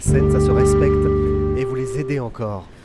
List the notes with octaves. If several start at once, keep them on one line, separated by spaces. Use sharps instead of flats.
G1 D2 D3 G4